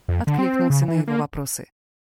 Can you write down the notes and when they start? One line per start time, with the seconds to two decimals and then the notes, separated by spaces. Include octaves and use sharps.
0.08 F2
0.27 D3
0.39 C4
0.70 C#3
0.88 E3
1.07 A#3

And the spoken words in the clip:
откликнулся на его вопросы.